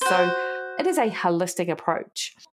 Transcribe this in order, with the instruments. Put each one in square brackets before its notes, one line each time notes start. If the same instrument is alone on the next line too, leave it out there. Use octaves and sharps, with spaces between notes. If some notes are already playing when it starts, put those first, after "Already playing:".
[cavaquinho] F#4 C5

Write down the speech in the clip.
So it is a holistic approach.